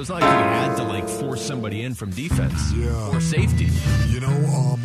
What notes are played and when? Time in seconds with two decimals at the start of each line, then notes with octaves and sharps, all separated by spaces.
0.21 F#2 A2 G#3 A3 C#4 F4
2.31 F1 C2 C4
2.53 D2
3.13 E3
3.37 E2 A#2 C#3 F3
3.85 C#2 G#2 B2 D#3
4.27 C#3 E3